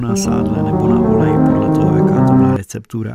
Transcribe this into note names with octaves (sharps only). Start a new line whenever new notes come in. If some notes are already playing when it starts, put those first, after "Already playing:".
G3
D#2
D#4
D#3
F#3
D#2
A3
D#3
C4
D#3
D#3
F#3
G3
C3
C4